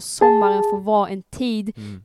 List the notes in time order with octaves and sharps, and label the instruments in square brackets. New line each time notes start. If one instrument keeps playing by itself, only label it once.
[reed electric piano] G#4 A5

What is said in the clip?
sommaren få vara en tid Mm.